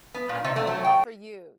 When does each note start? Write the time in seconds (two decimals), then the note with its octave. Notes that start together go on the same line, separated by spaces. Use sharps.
0.14 B3
0.29 A#2
0.44 C3
0.56 A3
0.67 F#3
0.84 G5